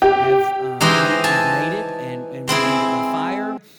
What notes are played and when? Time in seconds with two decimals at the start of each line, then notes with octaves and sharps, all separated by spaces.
0.02 G4
0.81 E3 G#3 D#4 G4 C5 D#5
1.24 G#5 A5
2.48 G#3 C4 E4 G#4